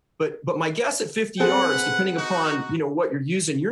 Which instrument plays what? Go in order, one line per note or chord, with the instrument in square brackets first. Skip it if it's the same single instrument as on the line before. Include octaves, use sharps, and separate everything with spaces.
[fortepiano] C4 G#4 A4 [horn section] B4 F#5
[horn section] D#4 F#4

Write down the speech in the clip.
but but my guess at 50 yards depending upon you know what you're using you're